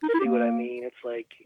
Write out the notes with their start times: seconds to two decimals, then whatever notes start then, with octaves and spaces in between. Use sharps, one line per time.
0.03 D#4
0.09 A#4
0.14 E4
0.20 G4
0.25 A#3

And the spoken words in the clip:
see what I mean. It's like